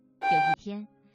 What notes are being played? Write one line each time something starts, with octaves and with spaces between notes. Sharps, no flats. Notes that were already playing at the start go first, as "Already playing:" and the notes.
G5